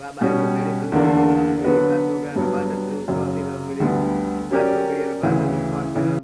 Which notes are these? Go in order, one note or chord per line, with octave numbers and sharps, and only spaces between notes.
B2 G3 C#4
E2 D3 A#3 D4
D3 F#3 B3 F#4 B4
G2 F#3 B3
F#2 C#3 F#3
D2 D3 G3 B3
F#3 C#4 G4 A#4 D5
D2 C#3 E3
C#3 E3